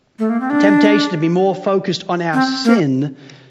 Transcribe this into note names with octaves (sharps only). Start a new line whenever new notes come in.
A3
A#3
C4
D4
C4
A#3